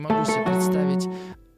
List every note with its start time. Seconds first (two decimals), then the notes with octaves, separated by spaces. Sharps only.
0.10 A3 A4
0.28 A3 A4
0.46 F#3 F#4